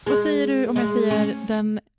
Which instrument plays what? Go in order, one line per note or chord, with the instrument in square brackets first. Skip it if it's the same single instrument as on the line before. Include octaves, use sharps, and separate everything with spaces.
[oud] G#3
G#3
C#4